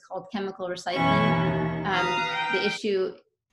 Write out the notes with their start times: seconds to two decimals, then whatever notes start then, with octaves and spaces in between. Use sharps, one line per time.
0.91 F#2 B2 E3 C#4 E4 C#6
1.24 D#2
1.88 B4 F5 A#5 D#6
2.30 G5